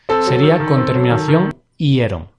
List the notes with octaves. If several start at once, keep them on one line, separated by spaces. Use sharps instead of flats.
C4 A4
F#3
D#3
D#3
C4
F#3
D#3
D#3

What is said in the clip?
sería con terminación ieron.